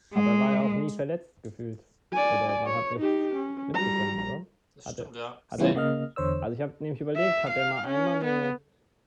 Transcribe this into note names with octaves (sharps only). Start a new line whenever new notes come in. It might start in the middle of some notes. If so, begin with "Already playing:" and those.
G#3
D5 G#5
C#5
D#4 G4
C#4
G3 A#5
E3 G3 B3 C#4 E4 F4
C#3 A#3 D#5 F6
E2 D3 C5 C#5 E6
E5
F5
C#4
B3